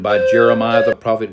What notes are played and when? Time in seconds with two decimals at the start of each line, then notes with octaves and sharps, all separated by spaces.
0.09 C5
0.71 C#5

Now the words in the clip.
by Jeremiah the prophet